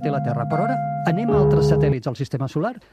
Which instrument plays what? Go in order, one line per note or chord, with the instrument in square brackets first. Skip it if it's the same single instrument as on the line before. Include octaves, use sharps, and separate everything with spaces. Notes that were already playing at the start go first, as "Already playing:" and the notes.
Already playing: [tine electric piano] D3 G#3 B3 F5
F5
D2 D3 G#3 D4 G#4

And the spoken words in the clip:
té la Terra. Però ara anem a altres satèl·lits del sistema solar.